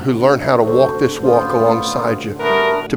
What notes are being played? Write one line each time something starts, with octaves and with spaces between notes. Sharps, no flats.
F#4 A4 C5
B3 C#4 F4 C5
A3 B3 A#4 B4